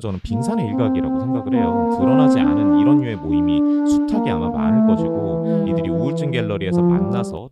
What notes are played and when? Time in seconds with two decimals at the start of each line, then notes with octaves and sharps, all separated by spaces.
0.28 A#3
0.70 C4
1.50 C4
1.56 A#3
1.99 C4
2.41 D4
3.27 D4
4.11 A#3
4.55 A3
4.97 E3
6.68 F3
6.96 G3